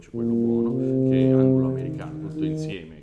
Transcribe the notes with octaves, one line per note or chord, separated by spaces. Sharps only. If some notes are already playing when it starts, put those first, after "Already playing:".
A#2
C3
D#3
D#3